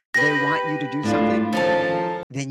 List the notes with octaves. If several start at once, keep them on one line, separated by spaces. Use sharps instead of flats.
G4 B4 A#6
A2 D4 F4
D#3 F3 C#4 A4 F5 A5